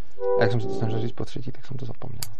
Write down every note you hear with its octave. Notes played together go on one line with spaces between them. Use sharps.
G4 B4
A#1 F2 A2 G3 G4